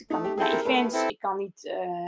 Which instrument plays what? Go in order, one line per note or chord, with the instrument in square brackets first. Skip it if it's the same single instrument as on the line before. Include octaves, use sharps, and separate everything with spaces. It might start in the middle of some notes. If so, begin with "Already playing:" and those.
[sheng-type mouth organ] A3 [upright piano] D#4
[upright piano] G4
[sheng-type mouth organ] C4 E4 A4 C5 [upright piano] G#4
[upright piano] A#4
[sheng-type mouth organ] A3 [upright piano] B4
[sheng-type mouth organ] C4 E4 A4